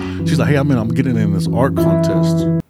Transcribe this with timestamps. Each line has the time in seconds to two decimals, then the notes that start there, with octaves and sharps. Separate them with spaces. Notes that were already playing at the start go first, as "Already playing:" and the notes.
Already playing: F#2
0.19 E3
0.51 E3
0.82 E3
1.14 E3
1.46 F#2
1.77 E3 E4 E5
2.09 E3
2.40 E3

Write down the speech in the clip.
She's like, Hey, I'm in I'm getting in this art contest.